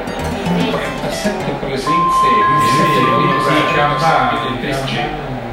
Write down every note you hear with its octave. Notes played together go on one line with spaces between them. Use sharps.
A#5
D#2
B3
F3
A3
D5
C5
D3
E5
F#3
C#3
C6
C6
G#6
D6
A6
D#7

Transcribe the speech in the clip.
37 presenze, Sì, 27 gol, sì, 36 campane, del PSG.